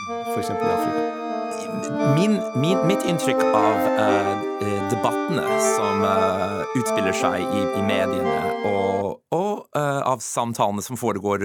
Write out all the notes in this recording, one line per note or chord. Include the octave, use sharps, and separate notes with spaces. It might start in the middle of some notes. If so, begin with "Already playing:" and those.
Already playing: D6
A#3
A#3
A4
A#3 D#6
D#4
A#3
A#3
A3
A3
A3
D4
A3 D6
A3
A3
A3
C4
D#4
C4
C4
A4 D#6
D#4
F5
C4
A5
D#4
G4 D6
G4
G4
G4
D4
D4
G4
G4
A3 C6
A4 D6
A4 D#6
A3 D6
A4 D#6
A4
D#6
A4
D6
A4
A3 D6
G4
C4
C4
G4
A3
C4
G4
A#3 C6
A#3
A#3
A#3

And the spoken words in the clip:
f.eks. i Afrika. Min, min, mitt inntrykk av uh, debattene som uh, utspiller seg i, i mediene, og, og uh, av samtalene som foregår